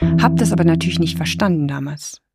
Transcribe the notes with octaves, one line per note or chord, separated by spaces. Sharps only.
F2 E3